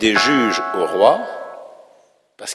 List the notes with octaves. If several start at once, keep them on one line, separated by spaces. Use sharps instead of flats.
C#5 E5 F#5 G#5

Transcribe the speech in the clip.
des juges au roi, parce